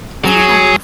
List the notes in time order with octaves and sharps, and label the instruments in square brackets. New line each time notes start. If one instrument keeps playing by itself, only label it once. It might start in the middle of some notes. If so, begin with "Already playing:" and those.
[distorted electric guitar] F#3 [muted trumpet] G#4